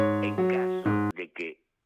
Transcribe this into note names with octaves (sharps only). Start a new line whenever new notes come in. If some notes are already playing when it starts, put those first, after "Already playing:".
Already playing: G#2 C#5
F#3
G#2